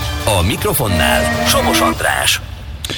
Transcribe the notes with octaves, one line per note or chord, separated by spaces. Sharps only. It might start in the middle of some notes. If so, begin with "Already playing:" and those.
A#3 D#5
A#3 E4